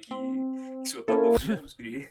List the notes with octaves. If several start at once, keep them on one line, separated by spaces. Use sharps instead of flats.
C4
A#3 C#4 E4 A4